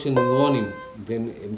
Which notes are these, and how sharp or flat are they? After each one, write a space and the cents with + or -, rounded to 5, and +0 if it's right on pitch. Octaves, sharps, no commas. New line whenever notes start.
C5 -25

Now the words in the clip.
של נוירונים, והם